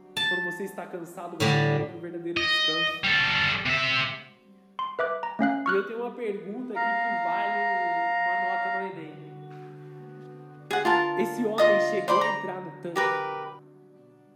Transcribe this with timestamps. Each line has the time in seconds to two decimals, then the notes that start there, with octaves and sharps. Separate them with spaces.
0.17 A5
1.40 A2 D3 G3 D4
2.37 D#5
3.04 G3 A4
3.66 C3 E5
4.79 C6
4.99 B4 E5 D6 F#6
5.23 A#5
5.39 A3 C#4 F5 F#6
5.66 C#6 F6 F#6
6.76 F5 A#5
10.71 G#4 F#5
10.85 F4 A#4 A5
11.58 F4 D#5 D#6
12.08 C5 D5 B5 C6
12.21 A#5
12.96 G4 A#4 B4